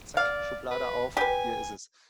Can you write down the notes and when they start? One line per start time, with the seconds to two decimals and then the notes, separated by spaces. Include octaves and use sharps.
0.17 D5 F5
0.71 B4
1.17 G4 B4 G#5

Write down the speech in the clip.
zack, Schublade auf, hier ist es.